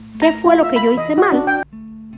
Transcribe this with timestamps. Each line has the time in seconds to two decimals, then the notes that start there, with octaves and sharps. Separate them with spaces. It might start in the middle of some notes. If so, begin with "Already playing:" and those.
0.22 A#5
0.46 F4
0.63 E5
0.76 B5
0.98 D#5
1.18 F#4
1.32 D4
1.47 G5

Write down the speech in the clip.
qué fue lo que yo hice mal